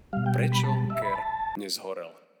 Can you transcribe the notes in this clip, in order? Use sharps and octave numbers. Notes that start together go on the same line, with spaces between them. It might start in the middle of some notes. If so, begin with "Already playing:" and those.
B2 G3 F5
G5
B5
A5
E5
B5
A5